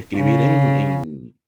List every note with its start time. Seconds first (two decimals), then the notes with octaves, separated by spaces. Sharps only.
0.17 C#3